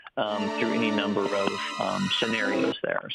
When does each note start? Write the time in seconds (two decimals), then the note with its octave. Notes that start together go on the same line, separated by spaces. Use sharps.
0.24 A3 D4 D5 A#5
1.16 B5 C6 D#6 E6
1.80 B5 D#6 F6 F#6 A#6 B6
2.38 C4 C#4 E4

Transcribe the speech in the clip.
um, through any number of um, scenarios there.